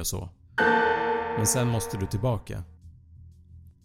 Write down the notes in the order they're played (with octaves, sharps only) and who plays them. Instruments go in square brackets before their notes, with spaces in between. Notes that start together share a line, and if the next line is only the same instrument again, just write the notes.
[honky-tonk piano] E2 A#3 A4 A5 F#6 G6